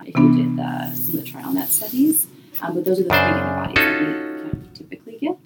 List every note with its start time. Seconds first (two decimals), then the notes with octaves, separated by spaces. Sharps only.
0.15 C3 E3 B3 D4
3.10 F#2 C#3 D4 C5
3.76 C#4 D#4 F4 F#4 A4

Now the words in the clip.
If you did the some of the TrialNet studies, um, but those are the three antibodies that we kind of typically get.